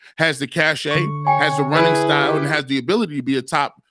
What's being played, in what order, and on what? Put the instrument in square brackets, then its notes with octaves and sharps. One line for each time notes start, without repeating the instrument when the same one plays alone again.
[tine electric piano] D3 C#6
[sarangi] C#5 [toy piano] G5 G#5
[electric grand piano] E4 B4 [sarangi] G#4
[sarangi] G4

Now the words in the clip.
has the cachet, has the running style, and has the ability to be a top